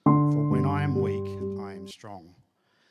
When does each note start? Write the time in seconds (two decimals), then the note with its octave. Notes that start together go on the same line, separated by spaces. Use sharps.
0.06 D3 C6
0.51 G2
0.95 G3
1.40 G3